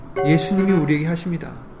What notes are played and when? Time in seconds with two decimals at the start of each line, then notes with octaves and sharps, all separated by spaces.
0.16 G4 C#5 F#5
0.58 F#3
0.69 F#3